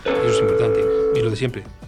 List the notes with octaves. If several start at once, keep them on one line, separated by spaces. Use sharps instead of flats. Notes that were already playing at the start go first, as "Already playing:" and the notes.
C#4 A4 B4